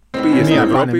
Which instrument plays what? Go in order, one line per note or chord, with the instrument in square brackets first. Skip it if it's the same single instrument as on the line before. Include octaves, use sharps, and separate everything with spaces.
[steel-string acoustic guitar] A2 E3 G#3 [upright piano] C4
[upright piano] C#4
D#4